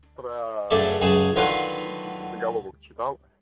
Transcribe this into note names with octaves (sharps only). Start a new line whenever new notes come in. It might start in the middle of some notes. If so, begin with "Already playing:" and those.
F#2 C#3 A3 A4 D5
C#2 F#2 C#3 G#4 A5
D3 D#3 F#3 F4 B4 F5